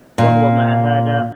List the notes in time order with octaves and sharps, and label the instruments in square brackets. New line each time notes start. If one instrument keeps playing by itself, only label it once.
[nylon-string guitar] A#2